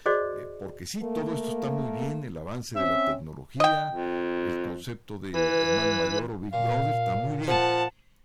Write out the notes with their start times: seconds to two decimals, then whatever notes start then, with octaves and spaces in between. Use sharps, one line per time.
0.06 F#4 G#4 C5 D5 D#5
1.02 A3 A#3
2.76 C4 C#4 E5
3.60 D#5 G5
3.92 F2
5.34 E3 B4
6.53 A#2 F5
7.48 F3 F#5 A5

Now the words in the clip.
Eh, porque sí, todo esto está muy bien, el avance de la tecnología, el concepto de hermano mayor o Big Brother está muy bien,